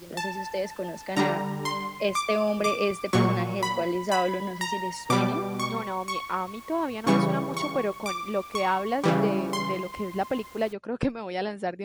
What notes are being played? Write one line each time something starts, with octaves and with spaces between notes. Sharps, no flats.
A5
D3 G3 A#5
C6
D6
D6
A#2 F#3 C#6
B5
B5
A#5
B2 G3 D6
C#6
C#6
C#3 E3 G3 C#6
C#6
D6
C#6
C#3 E3 G3
C6